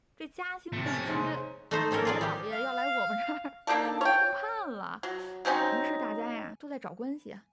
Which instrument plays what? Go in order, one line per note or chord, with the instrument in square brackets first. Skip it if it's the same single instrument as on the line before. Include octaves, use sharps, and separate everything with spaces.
[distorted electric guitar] C3 A3
[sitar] C#4
G#2
[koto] A3 D#4 C5
F3 C#4 A4 A#4
F4 G#4 D5
G3 G4
[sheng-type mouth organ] F5
[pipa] A#3 D4 D#4 A4
C#5 G5
F#3
F#3 C4 C#4 D#4